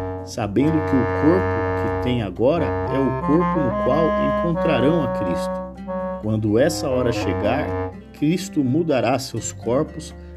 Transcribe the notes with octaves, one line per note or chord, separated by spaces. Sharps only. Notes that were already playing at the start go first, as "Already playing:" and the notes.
Already playing: F#2
F#2
F#2
C3
F3
F3
F#3
G#3
G#3
F#3
F#3
G#2
F2
G#2
F#2
F2
F#2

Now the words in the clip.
sabendo que o corpo que têm agora é o corpo no qual encontrarão a Cristo. Quando essa hora chegar, Cristo mudará seus corpos